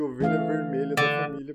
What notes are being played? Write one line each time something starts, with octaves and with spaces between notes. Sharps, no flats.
E3 A3 F5
D3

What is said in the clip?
ovelha vermelha da família